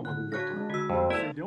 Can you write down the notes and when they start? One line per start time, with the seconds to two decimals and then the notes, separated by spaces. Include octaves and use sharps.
0.05 D3 F#6
0.32 D4 F#4 C#5 F#6 A#6
0.53 G#3 D4
0.70 D3 F#4 E6
0.90 F2 G3 C5
1.10 A#3 E4 A4 C5 D5